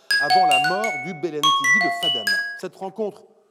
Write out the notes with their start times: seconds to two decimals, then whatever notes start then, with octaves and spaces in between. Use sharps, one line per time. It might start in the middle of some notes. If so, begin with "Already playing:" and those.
0.11 G#6
0.30 F#5
0.51 F7
0.64 F#6
0.84 C#7
1.43 C#6
1.64 B6
1.81 F5
2.03 F#7
2.27 G#6